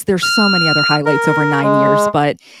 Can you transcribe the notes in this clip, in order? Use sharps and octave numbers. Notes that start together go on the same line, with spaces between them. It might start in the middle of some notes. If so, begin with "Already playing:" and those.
F6
A#4
G#3